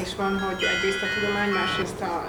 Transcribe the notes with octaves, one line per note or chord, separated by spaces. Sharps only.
F6
G#6
F#6 B6 C7 D#7 F#7 G7
A#6
C#6 E6 D7